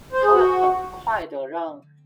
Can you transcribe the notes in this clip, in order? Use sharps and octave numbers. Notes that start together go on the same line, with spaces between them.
C5
G#4
F#4